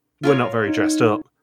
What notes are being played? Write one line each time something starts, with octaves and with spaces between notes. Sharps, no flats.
F4 A#4 C#5
D#4